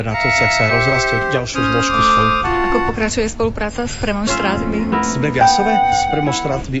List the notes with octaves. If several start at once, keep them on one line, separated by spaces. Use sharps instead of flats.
E5 F5 A#5 C#7
G4 C5
C#4 C5 D#6 F6
A3 D6
F4 F#4 F#5 A5
F2 A3 C#4 F4 E5
B3 E4 A#4
B3 F#5 G5
E4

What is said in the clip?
Bernatovciach sa rozrastie o ďalšiu zložku svoju. Ako pokračuje spolupráca s premonštrátmi? Sme v Jasove. S premonštrátmi